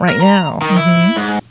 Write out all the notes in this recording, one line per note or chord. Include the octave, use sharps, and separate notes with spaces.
A#4
A#5
D#3
E4
G#2